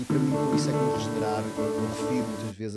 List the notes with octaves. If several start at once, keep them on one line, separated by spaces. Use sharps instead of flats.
D3
A3 D4
D3
A3 D4
A2
A3 D4
A2
A3 D4
A2
A3 D4
A2